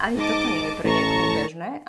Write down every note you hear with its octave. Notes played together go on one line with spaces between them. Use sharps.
G#2 D#5 A5 D6
A1 A2 A5 A#5 C#6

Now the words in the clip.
ani toto nie je pre niekoho bežné,